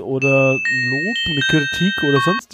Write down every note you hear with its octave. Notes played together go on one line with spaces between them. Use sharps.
E7
A#6
G7
G6
C#6